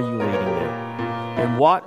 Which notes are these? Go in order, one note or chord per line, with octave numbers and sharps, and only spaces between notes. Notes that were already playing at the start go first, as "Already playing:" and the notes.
Already playing: B4 D#5
A#2 A#4 C#5
A#4 C#5
G4 A#4
A#2
A#2
A#2 E4